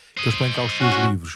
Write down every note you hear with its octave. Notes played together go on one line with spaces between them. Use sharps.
C5 D#5
C#4 F#4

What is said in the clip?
que eles põem cá os seus livros.